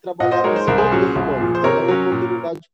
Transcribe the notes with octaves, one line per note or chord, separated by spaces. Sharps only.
A#2 D#5 F#5
C5 D#5
G#3 D#4 A#4 C#5
C5
C2 A#4
G#4 C5
A#2 F#3 C#4
C2
A#2 F3
C5
C3 A#4 C#5
F#3 C#4
A#2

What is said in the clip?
trabalhar no SBT, mano. Então dá uma oportunidade